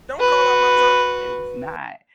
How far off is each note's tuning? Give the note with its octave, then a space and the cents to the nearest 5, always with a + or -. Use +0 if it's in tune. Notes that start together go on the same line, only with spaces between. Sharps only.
F#4 -10 B4 +0